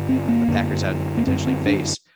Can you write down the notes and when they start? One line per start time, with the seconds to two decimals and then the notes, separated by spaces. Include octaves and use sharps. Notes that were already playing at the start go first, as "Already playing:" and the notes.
Already playing: G2 D3
0.09 C4
0.28 A#3
0.48 F#2 D3
1.17 A#3
1.26 F#2 D3 C4
1.47 C4
1.66 D4